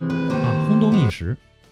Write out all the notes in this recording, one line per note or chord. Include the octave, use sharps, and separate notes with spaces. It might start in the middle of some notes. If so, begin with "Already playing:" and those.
Already playing: C3 E3 G#3 C4
B4
D#3 G3 A#3 C5
G#3 B3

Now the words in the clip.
啊，轰动一时，